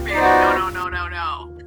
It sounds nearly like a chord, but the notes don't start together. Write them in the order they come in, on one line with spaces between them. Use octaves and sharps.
D5 D#4 C5 B3 F#4